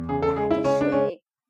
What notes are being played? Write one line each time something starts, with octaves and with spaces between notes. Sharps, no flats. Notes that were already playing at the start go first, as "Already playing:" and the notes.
Already playing: E2
C#3 G#4
A4
G#3 G#4
E4
C#3 C#4
D4
G#3 C#4